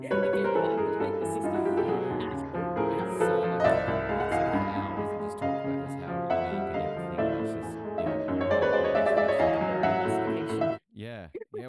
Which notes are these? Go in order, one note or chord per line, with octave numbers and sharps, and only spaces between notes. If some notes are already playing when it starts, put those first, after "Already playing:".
Already playing: C3
G3 B4 C#5
B4 C#5
G3 B4 C#5
A#4 C5
E3 A4 B4
G#3 G#4 A#4
G2 G4 A4
E3
G2 D#4 F4
E4 F#4
G#3 F4 G4
G4 A4
F#3 F#4 G#4
D#2
C#3
F3
A2 G#4 A#4
F#3
F3 A4 B4
F3
D#5
C2 D5 E5
C2
G#3 F5
F#5
E2 D#5 F5
G2
G2
G#3
G#3
C#3 D#5 F5
C#3
C#3
F3
F2 E5 F#5
G3
D3 D#5 F5
F3
A2 D5 E5
A2
E2
G#3
E5
D#3 C#5 D#5
F#2
C#5
G#3 C5 D5
B4 C#5
G#3 C5 D5
C#5 D#5
G#3 D5 E5
D5 E5
G#3 D5 E5
C#5 D#5
E2 D#5 F5
F#3
F#3 E5 F#5
A2
A2
A2
E5